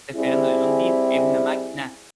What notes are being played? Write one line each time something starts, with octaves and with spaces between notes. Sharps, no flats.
G3 C4 E4 G#4